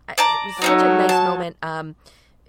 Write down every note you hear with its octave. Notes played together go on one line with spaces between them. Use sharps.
D5 A5 A#5
F#3 A3 C#4 D#4
A5